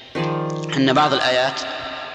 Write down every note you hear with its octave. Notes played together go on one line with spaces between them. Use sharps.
D#3 F3 G#4 D5
C5 D5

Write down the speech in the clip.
أن بعض الآيات